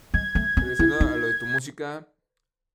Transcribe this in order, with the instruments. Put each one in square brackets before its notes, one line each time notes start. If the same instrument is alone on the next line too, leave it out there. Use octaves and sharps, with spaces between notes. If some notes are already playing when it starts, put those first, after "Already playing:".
[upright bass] G#3 [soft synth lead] G#6
[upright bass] A3
C#4
E4
D#4